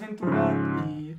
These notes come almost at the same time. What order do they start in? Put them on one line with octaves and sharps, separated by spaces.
F3 C#3 G#2